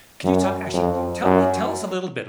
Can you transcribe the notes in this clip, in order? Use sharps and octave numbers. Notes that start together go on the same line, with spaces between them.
F#2
F2
F#2